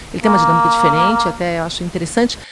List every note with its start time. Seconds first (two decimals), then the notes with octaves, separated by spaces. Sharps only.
0.22 A#3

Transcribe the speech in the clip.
Ele tem uma dinâmica diferente, até eu acho interessante.